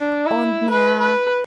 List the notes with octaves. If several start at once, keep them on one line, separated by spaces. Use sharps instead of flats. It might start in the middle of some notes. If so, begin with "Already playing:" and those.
Already playing: D4
E4
B4
B4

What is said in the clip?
und mir